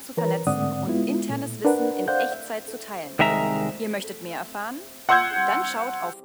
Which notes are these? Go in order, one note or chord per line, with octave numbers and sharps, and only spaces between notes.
E3 A#4 B4 C#5 A#5
G#2 D3 C4 D5 F#5 D#6
G#3 B3 E4 F4
A#2
D4 A#4 B4 D5 F#5
C5 D5 F5 F#5 G6
C2 D#3 G#3 E5 A#5
F#5 C6 E6 G6 G#6